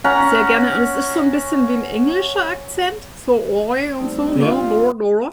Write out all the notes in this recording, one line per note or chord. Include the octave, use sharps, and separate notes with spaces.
C#4 F#5 A#5
F3 G3 A3 C4 D#4
D4 F4 E5